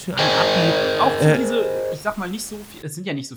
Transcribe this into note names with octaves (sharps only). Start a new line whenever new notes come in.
G#4 A#4 C5 D#5 G5 G#5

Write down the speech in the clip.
für einen ab, die. Auch für äh, diese, ich sag mal, nicht so viel, es sind ja nicht so